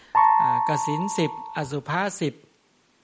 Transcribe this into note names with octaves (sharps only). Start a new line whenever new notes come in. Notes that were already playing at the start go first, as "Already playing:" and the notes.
A5 A#5 C6 C#6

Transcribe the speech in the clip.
กสินสิบอสุภาสิบ